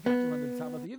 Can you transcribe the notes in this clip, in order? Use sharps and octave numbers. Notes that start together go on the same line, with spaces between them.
B3